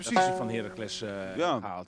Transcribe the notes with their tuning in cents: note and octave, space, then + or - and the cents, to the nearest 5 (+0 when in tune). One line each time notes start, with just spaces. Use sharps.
F#3 +0